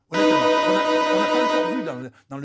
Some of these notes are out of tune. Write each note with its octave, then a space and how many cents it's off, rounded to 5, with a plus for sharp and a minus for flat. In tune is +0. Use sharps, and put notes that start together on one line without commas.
D#4 +0 B4 +0